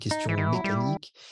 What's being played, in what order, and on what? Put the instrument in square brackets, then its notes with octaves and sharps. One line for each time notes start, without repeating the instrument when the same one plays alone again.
[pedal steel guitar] D#4
[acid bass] E3 [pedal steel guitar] E4
[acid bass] D#3
E3
F#3
G3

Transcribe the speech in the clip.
question mécanique